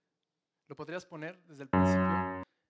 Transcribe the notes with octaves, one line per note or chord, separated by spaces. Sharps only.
F#2